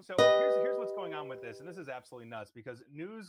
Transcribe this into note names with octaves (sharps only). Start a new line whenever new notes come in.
G4 B4 D#5